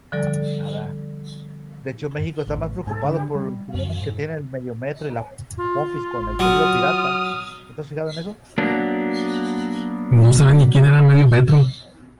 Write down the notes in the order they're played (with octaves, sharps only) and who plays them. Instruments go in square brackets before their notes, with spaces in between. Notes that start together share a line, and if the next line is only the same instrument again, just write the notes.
[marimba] D3 F3 G3 A4 D5
[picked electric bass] A1
G#2
D3
G3
F#2
G#2
[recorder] F4
[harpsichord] F#3 [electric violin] D#6 F6
[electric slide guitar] F#3 A#3 B3 D4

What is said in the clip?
De hecho, México está más preocupado por los problemas que tiene el medio metro y la Pompis con el sonido pirata. ¿No has fijado en eso? No saben ni quién era medio metro.